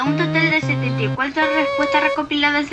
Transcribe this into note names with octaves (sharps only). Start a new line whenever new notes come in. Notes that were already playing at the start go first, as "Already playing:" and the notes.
D#3
C3
C#5